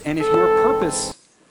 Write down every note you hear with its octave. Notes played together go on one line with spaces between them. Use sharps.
G#2 E3 C4 A4